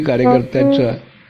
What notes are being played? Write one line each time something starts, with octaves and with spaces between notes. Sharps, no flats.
B3
C#4